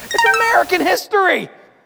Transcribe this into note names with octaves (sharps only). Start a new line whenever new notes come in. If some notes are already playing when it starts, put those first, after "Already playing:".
A#6
A#5
G5
E6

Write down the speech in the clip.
It's American history.